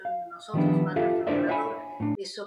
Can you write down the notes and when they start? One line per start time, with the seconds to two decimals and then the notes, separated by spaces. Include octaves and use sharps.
0.05 F5
0.54 D#3 F3 G3 B3 D4 E4
0.96 F4 G4 A4 E5 F5
1.27 D4 E4 A#4 C5 D5 E5
1.47 C#5 D5 E5 F5 G#5 B5
2.00 A2 D4